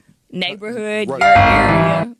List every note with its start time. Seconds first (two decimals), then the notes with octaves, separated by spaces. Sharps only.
1.21 F5
1.35 G#1
1.69 E3